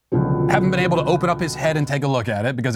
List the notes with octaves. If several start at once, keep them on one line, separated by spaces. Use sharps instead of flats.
C#2 B2 D3 F3 F#3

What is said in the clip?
haven't been able to open up his head and take a look at it because,